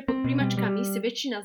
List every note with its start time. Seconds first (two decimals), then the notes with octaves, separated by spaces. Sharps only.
0.08 C4
0.24 B2
0.41 G3
0.57 G3